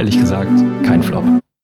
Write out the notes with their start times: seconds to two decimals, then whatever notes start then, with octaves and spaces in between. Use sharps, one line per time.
0.10 B2 G3 B3 D4 A4
0.48 B3
0.79 C#4
0.85 A2 F#3 A3 B3
1.23 B3